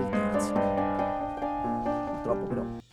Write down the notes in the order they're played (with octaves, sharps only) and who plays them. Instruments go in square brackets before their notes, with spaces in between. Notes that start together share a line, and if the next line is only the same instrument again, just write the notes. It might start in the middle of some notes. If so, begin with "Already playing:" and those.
Already playing: [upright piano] G2 [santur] F5 G5
[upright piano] G#3 [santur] C5 D#5
[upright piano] D4 [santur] D5 F5
[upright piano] G2 [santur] D#5 G5
[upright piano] D4 [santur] F5 G#5
[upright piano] D4 [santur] D#5 G5
[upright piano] D4
[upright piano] D4 [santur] F5 G5 G#5
[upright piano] A#2
[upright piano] D4 [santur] D#5 G5
[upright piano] D4
G3
A#2